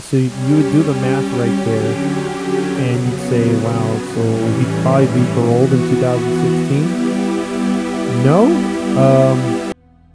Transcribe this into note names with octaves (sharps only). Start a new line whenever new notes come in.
G3 C#4 G4
D3 F#3 C#4 G4
C#3 F#3 B3
A2 E3 G3 C#4
E3 B3 F#4
G3 B3 E4 G4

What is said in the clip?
So you would do the math right there, and you'd say, "Wow!" So he'd probably be paroled in 2016. No. Um,